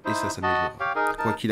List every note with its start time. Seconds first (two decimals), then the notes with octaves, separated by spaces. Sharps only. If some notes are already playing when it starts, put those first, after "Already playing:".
0.05 D#4 E4 C5
0.43 F#4 D#5 A5
0.80 G4 C#5 F5 G5
0.95 D#4 G#4 A#4
1.19 D#4 A#4 A5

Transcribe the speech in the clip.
et ça s'améliorera. Quoi qu'il